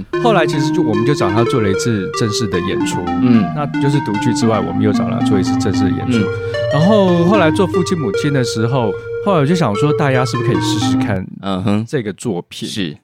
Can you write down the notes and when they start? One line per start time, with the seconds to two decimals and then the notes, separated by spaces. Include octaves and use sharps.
0.13 D#3 F4
0.53 D#4
0.93 F4
1.20 F4
1.29 D#4
1.37 F4
1.46 A4
1.74 A#4
2.14 G4
2.53 F3 F4
2.65 G3
2.77 F3 D4
2.94 G3
3.07 C4
3.34 D#3 A#3
3.74 D4
3.93 D#4
4.14 C3 D4
4.42 A#3
4.54 C4
4.94 A#2 A#3
5.21 C4
5.33 A2
5.45 G2 C4
5.57 A2
5.74 G2 C4
6.01 A2
6.14 G2 A#4
6.27 A2
6.54 A#2 D5
6.71 D#5
6.80 A2 D5
7.08 G2 F4
7.34 G2 D#4
7.74 G4
8.14 A#4
8.94 A2
9.74 A#2 A4
10.01 A2
10.14 A4
10.27 A#2
10.34 F4
10.54 A#2 D#4
10.81 C4
10.95 C3